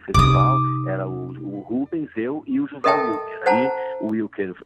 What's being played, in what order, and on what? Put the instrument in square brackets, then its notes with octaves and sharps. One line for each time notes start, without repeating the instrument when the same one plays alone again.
[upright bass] C3 D#4 [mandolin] D6 D#6
[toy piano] A4 A#4 D#5 E5 G5 A5
C5 F#5 A5 A#5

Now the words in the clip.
festival, era o, o Rubens, eu e o José Wilker. Aí o Wilker